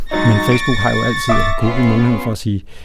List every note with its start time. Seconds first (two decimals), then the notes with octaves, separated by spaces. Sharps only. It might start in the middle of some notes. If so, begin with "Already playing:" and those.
0.11 G#2 F#3 D#4 C#6 A6 A#6
0.52 D7
1.29 E5 D6
1.61 B3 C#4 F4